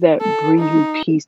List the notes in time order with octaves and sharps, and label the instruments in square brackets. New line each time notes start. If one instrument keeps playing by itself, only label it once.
[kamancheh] A4
D#4